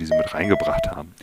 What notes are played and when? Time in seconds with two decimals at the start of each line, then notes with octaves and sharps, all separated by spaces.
0.11 D#5
0.44 E5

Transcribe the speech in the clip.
die sie mit reingebracht haben.